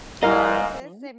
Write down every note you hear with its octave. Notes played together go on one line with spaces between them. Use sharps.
G#2 G3 E4 A#4 D#5 F5 F6